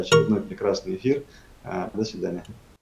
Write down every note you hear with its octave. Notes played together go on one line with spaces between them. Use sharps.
A#4 C#6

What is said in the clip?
очередной прекрасный эфир. До свидания.